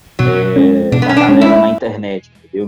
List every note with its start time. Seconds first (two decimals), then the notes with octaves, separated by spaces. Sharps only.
0.19 B2 F#3
0.56 G#3 C#4
0.92 B2 D4
1.02 B3
1.09 C#4
1.17 D4
1.29 G#3 C#4
1.41 E4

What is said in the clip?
eh, da galera na internet, entendeu?